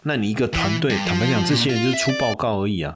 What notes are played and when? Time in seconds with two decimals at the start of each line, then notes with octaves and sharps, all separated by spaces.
0.53 E3
0.90 G2
1.05 F3
1.50 A#2
1.69 F4
1.94 E5
2.10 D5